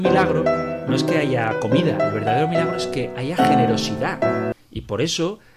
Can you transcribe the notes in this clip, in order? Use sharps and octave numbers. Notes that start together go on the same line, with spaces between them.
E2 D#3 G3 B3 C5
E5
C3 D#3 F#3
C5
B4
F#2 D#3 G3 C5
E5
F#5
F#2 F#3 B3 E5
C3 D#3 A3 C4 F#5
A2 F#3 B3 E5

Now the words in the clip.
milagro no es que haya comida, el verdadero milagro es que haya generosidad. Y por eso